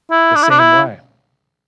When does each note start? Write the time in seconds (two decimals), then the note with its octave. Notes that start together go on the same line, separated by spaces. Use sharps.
0.11 E4
0.35 D4
0.43 E4
0.50 D4
0.59 E4